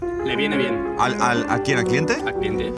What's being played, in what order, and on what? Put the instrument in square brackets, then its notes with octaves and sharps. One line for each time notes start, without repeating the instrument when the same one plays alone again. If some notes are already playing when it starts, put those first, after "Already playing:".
[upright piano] F4
G#4
G#3
C#4
F4
G#4
G#3
C#4
D4
G4
F#3
B3
D4
G4
F#3
B3